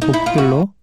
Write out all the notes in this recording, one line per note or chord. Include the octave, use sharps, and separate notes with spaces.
D#4
E4
F4
F#4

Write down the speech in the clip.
곡들로